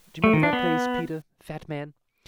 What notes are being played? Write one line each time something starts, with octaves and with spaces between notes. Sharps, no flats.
A3
D#3
D4
B3